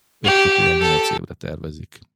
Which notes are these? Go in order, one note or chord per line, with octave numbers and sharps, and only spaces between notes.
G4
A4